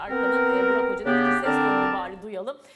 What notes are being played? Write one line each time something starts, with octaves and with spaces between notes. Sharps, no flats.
B3 C4 A#4
C#3 B3 D4 G4
D3 C4 A#4 D5 A5